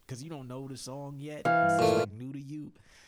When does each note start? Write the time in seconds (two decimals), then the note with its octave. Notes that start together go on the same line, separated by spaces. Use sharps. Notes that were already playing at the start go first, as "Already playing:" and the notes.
1.45 E3 F5
1.79 A#2 A3